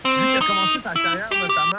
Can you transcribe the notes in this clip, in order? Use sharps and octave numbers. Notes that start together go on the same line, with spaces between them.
C4
D#4
E4
G4
G4